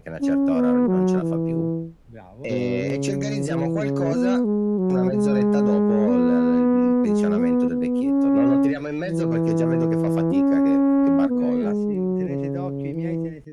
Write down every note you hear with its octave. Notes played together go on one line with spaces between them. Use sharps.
C#4
B3
F#3
E3
B2
C#3
E3
C#3
B3
G#3
F#3
G#3
B3
G#3
B3
B3
C#4
E3
C#4
B3
G#3
F#3
C#3
E3